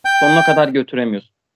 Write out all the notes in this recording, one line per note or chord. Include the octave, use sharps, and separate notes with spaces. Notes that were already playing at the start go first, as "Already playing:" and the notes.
G5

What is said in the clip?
sonuna kadar götüremiyorsun.